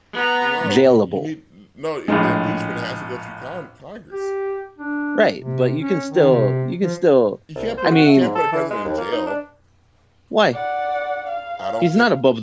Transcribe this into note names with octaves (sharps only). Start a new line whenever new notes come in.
B3 A#5
A#1 A2 G#3
G4
D4
C3
C#4
D#3
C3
F3
C2
C5
F#4
A3
G#2
A4
E3
G#3
D#2
A#3
D#4
D4
D5 F#5
F5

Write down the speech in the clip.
no, jailable. need- no, the impeachment has to go through con- Congress. right? But you can still you can still You can't. Put, I mean- you can't put a president in jail. why? I don't. He's think- not above